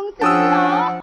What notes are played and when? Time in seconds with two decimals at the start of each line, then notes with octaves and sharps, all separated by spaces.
0.21 F3 C#4 D4 F#5 G5 A5 D#6 E6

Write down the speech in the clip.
识啊！